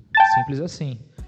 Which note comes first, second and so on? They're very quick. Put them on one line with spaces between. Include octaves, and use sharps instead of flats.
A6 A5 G5